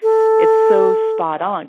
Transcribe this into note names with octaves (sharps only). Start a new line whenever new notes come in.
A4